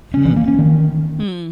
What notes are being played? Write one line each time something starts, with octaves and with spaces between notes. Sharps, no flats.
C#4
E3
A#3
C#4
D#3